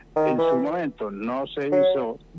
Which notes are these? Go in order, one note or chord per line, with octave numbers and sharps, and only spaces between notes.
D#3
E3
F#3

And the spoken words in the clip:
en su momento no se hizo